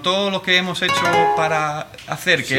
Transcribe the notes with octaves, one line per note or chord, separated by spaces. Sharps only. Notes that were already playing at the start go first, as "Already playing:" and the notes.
C#5
B4
F4
G#4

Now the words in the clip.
todo lo que hemos hecho para hacer que Sí.